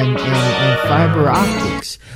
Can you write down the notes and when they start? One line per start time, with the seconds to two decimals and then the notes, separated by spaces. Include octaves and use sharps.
0.01 G#3
0.15 F#3 C#4
0.31 F#4 A#4 D5 D#5 A5
0.84 G#2 E3
1.34 B1 A3 F5 B6 C#7
1.57 C#4